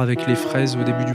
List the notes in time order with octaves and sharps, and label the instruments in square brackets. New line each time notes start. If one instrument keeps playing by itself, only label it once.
[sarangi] E3 [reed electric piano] E4 F#4
[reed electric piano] E4
D#4 F4
[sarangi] D#3
[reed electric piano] D4 E4
[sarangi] E3
[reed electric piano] D4 E4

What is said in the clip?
avec les fraises au début du